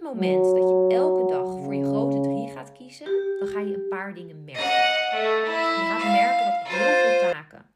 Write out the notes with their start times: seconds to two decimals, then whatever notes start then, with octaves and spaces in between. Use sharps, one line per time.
0.16 F#3
1.59 C#3
3.06 G4
4.54 D#5 F#5
5.11 A3
5.45 E4
5.99 F5
6.65 F4 C5